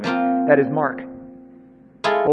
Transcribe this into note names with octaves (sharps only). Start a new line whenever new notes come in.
F3 A#3 C4 F4
G#3 E4 F4 G#4 A4